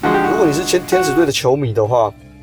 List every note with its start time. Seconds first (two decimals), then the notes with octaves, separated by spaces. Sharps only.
0.03 D3 F3 G#3 F#4
0.14 G4
0.24 F#4
0.92 F#4